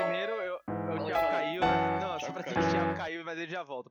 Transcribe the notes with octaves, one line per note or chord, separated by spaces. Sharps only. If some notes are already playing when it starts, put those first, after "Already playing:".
Already playing: C#5 E5
G#2 E3
E5 G#5
F#2 E3 F#5 A5
F#2 E3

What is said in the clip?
Primeiro, eu, o Fala Thiago aí, caiu, né? Não, só Thiago pra dizer que o. Thiago caiu, mas ele já volta.